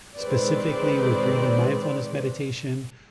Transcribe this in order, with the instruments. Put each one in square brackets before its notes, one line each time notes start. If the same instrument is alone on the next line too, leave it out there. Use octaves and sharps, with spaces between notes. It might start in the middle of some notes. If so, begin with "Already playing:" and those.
[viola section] D#3 G#3 C4 B4 C5 D5